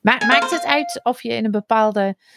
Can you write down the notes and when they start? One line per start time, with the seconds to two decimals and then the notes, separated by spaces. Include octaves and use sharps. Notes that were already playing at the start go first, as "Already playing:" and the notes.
0.21 G#5
0.31 F5
0.42 C5
0.52 F5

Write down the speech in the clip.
Maar maakt het uit of je in een bepaalde